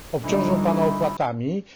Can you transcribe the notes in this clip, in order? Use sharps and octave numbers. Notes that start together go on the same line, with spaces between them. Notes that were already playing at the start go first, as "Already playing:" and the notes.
D2 F3 G3 D#4 E4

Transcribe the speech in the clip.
Obciążą pana opłatami.